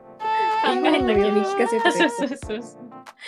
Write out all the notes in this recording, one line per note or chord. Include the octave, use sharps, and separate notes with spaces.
A4
F#4
G4
A#4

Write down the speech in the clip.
考えたけど。読み聞かせとか言ってそうそうそう。